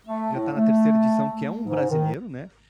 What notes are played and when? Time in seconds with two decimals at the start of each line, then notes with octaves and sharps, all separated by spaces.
0.07 A3
0.33 A2
0.56 A3
1.64 G#2
1.91 D#3